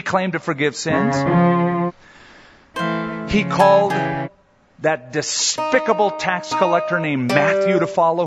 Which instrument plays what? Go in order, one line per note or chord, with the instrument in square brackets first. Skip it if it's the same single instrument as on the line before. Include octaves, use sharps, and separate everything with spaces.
[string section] C#3
F3
[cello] E3 A3 [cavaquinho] C5 F5
[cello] C#3 F3
[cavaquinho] A4 G#5
[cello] C#3 E3 [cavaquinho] G4 G#4
[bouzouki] D#4
D#4
G3